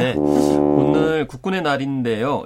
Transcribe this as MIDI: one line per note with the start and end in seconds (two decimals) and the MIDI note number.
0.13 1.04 38